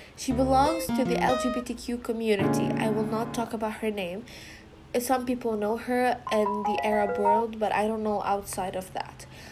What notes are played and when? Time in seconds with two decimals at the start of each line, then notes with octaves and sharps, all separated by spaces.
0.31 D2
0.66 C5
0.89 A#3
1.05 F3
1.29 D#5
2.39 A#2 D3 G#3 C#4
6.27 C6
6.46 B5
6.65 G#5
6.78 F5
6.92 F5
7.09 B4
7.25 A#5